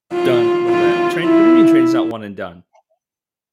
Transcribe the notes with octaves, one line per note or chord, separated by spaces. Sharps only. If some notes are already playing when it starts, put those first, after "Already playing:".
F4
F4
E4